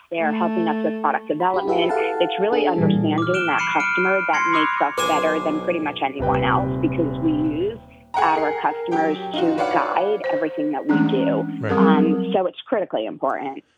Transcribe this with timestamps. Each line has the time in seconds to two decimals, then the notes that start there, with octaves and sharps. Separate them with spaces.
0.19 A3
1.40 B5
1.54 F#4 G4
1.67 E4 G4 G#4 B4 E5
1.89 A4 F5 F#5 A5
2.52 D4 G#4 A4
2.76 A#2 E3 G3
3.18 D6 F6
3.33 F#6 D7 E7 G7
3.58 B5 F#6 C7 C#7 D#7
3.80 F6 D7
4.33 C6 G#6 A#6 C7 C#7
4.52 B5 C#6 D6 E6 F#6 F7
4.98 B1 B4 C5 G#5 D6
6.19 D#1 C3 B4 G5
8.14 G#4 F#5 G5 A#5
8.36 A#4 C7
8.91 F#3 G4 G5
9.34 D#4 F4 F#4
9.58 B4 C#5 D5 F5 F#5
10.24 C5
10.89 E3 G#3 A3 C#4 D4
11.69 F#3 G3 C4 G#4 A#4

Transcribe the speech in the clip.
They're helping us with product development. It's really understanding that customer that makes us better than pretty much anyone else because we use our customers to guide everything that we do. Right. Um, so it's critically important.